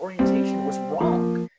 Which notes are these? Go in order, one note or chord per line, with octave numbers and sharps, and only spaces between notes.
G3 C4
F3 A#3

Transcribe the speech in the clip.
orientation was wrong.